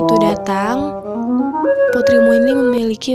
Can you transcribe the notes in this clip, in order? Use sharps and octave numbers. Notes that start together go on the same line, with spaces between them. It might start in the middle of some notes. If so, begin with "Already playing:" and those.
Already playing: E3
G3
G#3
A#3
B3
C#4
D#4
C#5
C#5
B4
C#5
B4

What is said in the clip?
itu datang, putrimu ini memiliki